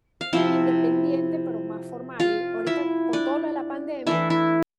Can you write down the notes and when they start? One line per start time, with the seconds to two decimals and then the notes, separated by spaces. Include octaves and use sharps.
0.21 F5
0.33 C3 F3 C4 E4 E5
2.20 F4 F5
2.67 E4 E5
3.13 D4 D5
4.07 E3 A3 D4 E4 E5
4.30 E4 E5